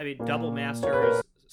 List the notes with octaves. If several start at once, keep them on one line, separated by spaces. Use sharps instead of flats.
A#2 A#3
A#2 A#3 C#5
B4
A#4